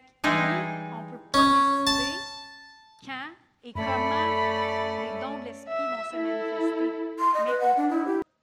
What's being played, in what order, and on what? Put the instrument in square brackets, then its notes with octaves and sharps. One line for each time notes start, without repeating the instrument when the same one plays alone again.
[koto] E3 G3 G#3 D#4 E4
[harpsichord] C#4
A5
[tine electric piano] F#2 [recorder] A3 [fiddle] C#4 D5 [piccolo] B5
[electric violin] E5
E4 A4
[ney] C6
D#5
B4
F#5
D4
E4
G4